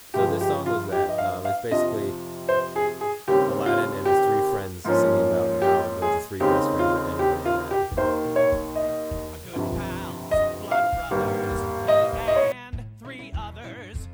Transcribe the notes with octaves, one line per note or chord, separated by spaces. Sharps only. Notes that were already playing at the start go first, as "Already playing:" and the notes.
G1 G2 F3 G#3 G4
G4
F4
G4
D#5
F5
F5
F2 C3 F3 D#5
C5
G#4
G#4
D#2 C#3 G3 C4 G4
F4
G4
G#2 F3 A#3 C#4
G4
G#4
D#2 C#3 G#3 C4 D#4 G4
F4
G4
F4
G4
D#2 D#3 A#3 C5
C#5
D#5
G1 F2 C3
D#5
F5
G#1 G2 G3 A#3
D#5
D#5
C#5